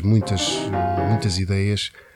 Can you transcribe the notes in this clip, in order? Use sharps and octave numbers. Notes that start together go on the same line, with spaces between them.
C#2 C4
D4
C3 E3
D#4
E2 F4
C#3 E3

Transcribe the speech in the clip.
muitas, muitas ideias